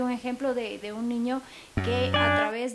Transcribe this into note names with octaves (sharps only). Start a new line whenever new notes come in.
F#2
D4 D5 G#5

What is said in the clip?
un ejemplo de, de un niño que a través